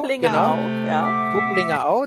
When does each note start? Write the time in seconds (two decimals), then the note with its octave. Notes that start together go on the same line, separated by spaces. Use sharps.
0.22 C3 A3
1.01 E5 F#5 D6